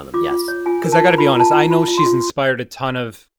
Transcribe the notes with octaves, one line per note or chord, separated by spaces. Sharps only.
F4 D6
F4
C#5
F4 G#5
A#4
A5
F4 A#5
F4 B5
A#5
F4 A5
F4 A#5
F4 B5
F4
C6
F4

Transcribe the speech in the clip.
of them. Yes. Because I got to be honest, I know she's inspired a ton of